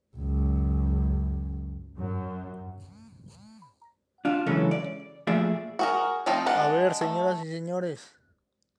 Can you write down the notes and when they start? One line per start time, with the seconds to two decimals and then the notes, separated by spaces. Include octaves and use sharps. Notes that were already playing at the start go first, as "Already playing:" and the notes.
0.17 C#2 F#2
1.97 F#2
4.25 D4 F4
4.46 C#3 E3 F#3 G#3 C#4 A4
4.71 D5
5.27 A#2 F3 A3 G#4 D5 E5
5.79 F#4 G#4 A#4
6.26 F3 A3 C4 D#4 F4
6.46 G#3 D4 F#5
7.01 A3